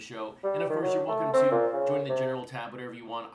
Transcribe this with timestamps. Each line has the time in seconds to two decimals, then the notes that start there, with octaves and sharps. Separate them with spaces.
0.44 G3
0.70 D#3
0.82 F#3
1.08 A3
1.33 C4
1.52 A#2
1.73 C#3
2.09 C3